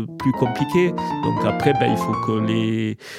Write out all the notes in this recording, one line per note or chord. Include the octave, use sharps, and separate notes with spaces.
E3
B5
G#3 C4 E4 A#5
F#5
D3 A5
B5
F3 A#3 D#4
A#5
D3 A5
A#5
F3 A#3 D#4 B5
F5
A#2 G5
G5
F3 A3 C4 G#5
C6
A#2 C#6
F3 A3 C4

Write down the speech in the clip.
plus compliqué. Donc après, ben, il faut que les,